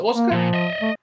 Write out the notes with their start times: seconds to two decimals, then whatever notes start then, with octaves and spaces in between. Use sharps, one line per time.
0.14 A#3
0.32 A#2 F3
0.54 D#5 E5
0.81 A3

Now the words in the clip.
Oscar?